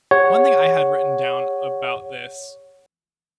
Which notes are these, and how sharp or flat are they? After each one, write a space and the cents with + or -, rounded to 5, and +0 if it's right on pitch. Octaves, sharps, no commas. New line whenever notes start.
G4 +40 C#5 +0 F#5 +0